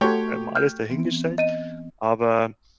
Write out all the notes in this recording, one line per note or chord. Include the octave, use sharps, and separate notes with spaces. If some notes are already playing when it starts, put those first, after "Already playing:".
A3 F#4 G4 C#5 A5 C6 G#6
F6 G6
E3 B3 C4
D#5 D#7